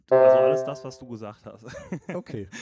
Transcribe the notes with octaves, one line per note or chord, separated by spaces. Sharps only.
C3